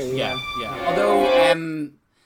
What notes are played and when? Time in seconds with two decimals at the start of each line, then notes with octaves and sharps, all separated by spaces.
0.16 D6
0.73 C4 D4 F4 F#4 C#5
1.17 C5 E5 G#5 B5 C#6 D6